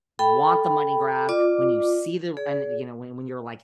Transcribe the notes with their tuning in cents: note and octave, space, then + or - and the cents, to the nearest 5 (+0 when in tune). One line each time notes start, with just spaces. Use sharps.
A4 +0 G5 +0 B5 +0
F4 +0 D5 +40 D6 +0
G#4 +25 D5 -40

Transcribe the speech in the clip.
want the money grab, when you see the, and you know, when, when you're like,